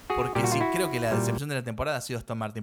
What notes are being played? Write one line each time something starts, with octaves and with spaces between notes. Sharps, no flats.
F#4 G#4
A#2 G3 G4
F#4
F4
E4 F#4
A#2 G3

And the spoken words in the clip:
Porque sí, creo que la decepción de la temporada ha sido Aston Martin.